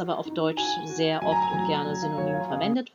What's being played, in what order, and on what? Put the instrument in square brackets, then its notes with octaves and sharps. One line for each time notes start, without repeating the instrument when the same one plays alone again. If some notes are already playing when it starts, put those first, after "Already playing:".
Already playing: [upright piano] F#4
D#4
[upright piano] F#4 [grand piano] G#5
[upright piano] F#4
[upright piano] F#3 [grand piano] G#5
[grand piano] A#5
G#5
[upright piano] F#3
F#3
[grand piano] F5
[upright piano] F#3 [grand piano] C#5
[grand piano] F4
[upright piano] C#3 [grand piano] G#4